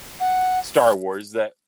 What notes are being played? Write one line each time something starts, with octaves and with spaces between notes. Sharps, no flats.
F#5